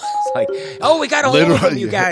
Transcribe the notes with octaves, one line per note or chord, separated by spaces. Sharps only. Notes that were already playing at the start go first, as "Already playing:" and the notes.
G#5
G#5
C5
C#5
G4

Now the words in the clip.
it's like, oh, we got a hold of you yeah.